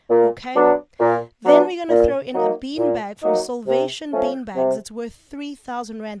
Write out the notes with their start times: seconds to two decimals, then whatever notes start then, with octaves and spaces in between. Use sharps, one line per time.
0.10 A#2
0.55 F#3 B3 D4
1.00 A#2
1.44 F#3 B3 D4
1.89 A#2
2.33 F#3 A#3 D#4
2.78 A#2
3.22 F#3 A#3 D#4
3.67 C3
4.12 F3 A3 C#4
4.55 C3